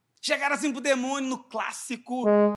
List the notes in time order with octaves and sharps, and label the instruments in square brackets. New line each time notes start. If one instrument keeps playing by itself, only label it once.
[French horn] G#3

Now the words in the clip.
Chegaram assim para o demônio no clássico,